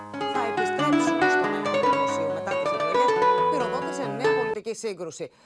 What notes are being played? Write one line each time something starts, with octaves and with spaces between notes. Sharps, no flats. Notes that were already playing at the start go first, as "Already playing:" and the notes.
Already playing: G#2
C#4
G#4
G#2 G#4
G#3 F#4
D3 D4
E4
B3
E4
D4 F#4
G#3
G#2 D5
C#5
C#4 B4
C#5
G#2
F#3
A2 C#5
D5
A3
D5
C#4 B4
A4
F#3
B4
E2
F#3
C#4
C#3
E2 A4